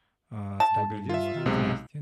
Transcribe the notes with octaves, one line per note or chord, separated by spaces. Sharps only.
A5
F4 E5
B1 C3 G#3